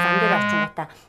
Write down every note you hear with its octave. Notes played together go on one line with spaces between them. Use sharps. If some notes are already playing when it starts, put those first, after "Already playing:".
Already playing: F3
G#3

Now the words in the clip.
Зам дээр очингуудаа